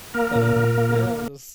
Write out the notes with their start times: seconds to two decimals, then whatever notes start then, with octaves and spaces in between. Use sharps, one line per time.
0.14 A#3 A#4
0.35 A#2
0.56 A#2
0.78 A#3
0.99 A#3